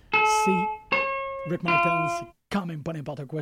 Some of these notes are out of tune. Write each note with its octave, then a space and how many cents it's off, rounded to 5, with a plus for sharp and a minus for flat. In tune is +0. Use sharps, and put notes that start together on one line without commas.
A4 -35
C#5 -35
F4 -30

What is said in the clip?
c'est Rick Martel, c'est quand même pas n'importe quoi.